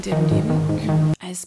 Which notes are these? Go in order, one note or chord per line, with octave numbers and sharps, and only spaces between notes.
D#3
G#2
D#3
G#2
D#3